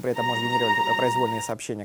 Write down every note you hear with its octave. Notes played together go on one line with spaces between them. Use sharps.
A#5